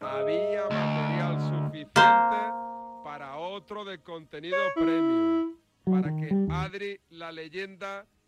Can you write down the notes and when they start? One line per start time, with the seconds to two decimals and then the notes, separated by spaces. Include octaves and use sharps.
0.01 G#2 D#5 E5
0.71 D2
1.96 A#3 C5
4.52 C#5
4.77 E4
5.87 F#3
6.05 D#3
6.31 G3
6.47 D#2